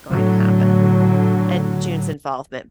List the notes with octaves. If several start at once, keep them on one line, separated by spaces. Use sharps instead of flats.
A2 D3 F#3